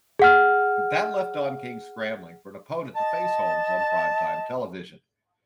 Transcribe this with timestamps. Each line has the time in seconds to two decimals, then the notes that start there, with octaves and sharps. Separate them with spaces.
0.19 G#4 F#5 F6
2.96 D#5 A5